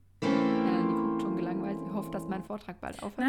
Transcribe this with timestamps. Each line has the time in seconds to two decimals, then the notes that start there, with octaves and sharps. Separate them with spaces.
0.22 E3 A3 A#3 C4 C#4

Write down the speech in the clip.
Melanie guckt schon gelangweilt. Sie hofft, dass mein Vortrag bald aufhört.